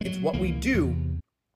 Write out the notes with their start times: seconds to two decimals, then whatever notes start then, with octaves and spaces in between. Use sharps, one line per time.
0.01 F#3 G#3
0.33 C#2 E3 A#3
0.74 E2 C3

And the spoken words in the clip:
It's what we do